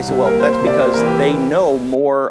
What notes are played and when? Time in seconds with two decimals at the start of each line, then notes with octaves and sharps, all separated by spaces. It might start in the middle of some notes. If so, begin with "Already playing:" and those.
Already playing: C2
0.08 C3
0.25 A#3 A#4
0.40 C5
0.45 A#3
0.53 C5
0.61 C3
0.67 D5
0.79 A#3 C5
0.94 E3 A#4
1.06 G4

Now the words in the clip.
said, well, that's because they know more